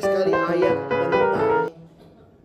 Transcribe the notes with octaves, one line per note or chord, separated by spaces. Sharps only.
G3 D5
E3
C5
E3
B4
C#3
C#3 B4
G3 B4
A#4
C#3 A4
A#4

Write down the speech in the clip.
sekali ayat tentang